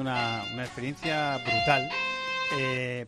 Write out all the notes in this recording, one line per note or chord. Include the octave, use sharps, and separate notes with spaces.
F5
F5
F5
C5